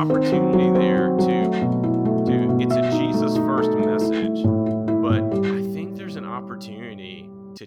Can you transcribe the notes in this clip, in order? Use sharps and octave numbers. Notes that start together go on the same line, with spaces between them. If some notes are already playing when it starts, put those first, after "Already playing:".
Already playing: D#3
C4
F#3
F#3
C4
F#3
F#3
A3
B2
E4
A3
B2
B2
E5
D#4
A3
D#4
A4
A3
E4
A3
A2
E4
E4
A2
G3